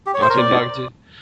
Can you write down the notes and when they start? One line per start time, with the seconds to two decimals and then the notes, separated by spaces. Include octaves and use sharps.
0.06 G4
0.14 C#5
0.22 C5
0.30 A#4
0.38 D5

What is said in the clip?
A tym bardziej